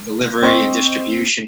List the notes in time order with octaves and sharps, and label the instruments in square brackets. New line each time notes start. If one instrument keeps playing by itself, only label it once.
[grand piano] C4 [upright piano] C5 D#5 C#6